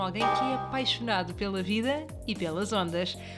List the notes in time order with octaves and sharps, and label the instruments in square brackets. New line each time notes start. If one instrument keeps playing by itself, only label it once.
[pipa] G3 G#3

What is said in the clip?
alguém que é apaixonado pela vida e pelas ondas.